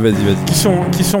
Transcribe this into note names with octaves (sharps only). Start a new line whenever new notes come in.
F#2 C#3
D#3
F#2 C#3 F3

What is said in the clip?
même vas-y, vas-y. qui sont qui sont